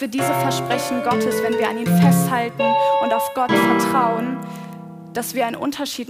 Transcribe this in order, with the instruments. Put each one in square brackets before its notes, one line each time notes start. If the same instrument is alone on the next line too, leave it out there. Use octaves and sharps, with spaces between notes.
[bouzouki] C3 E3 [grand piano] F4 C#5 F5
[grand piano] D4 [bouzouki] F4 C#5 D5
[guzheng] A3
B4
A#5
F3
C#3
[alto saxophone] C#5 [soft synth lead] A5
[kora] E3 G3 A#3 E4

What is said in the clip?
wir diese Versprechen Gottes, wenn wir an ihn festhalten und auf Gott vertrauen, dass wir einen Unterschied